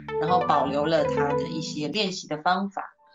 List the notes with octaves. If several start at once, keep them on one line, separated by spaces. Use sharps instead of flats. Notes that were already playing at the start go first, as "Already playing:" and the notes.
Already playing: D2 D3 A3 D4
A4
G2 E3 B3 B4
D5
G5
A5
F2 E3 A3
C5
E2 D3 A3 C4 B4
A4
B4
E3 G3 B3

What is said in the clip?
然后保留了它的一些练习的方法，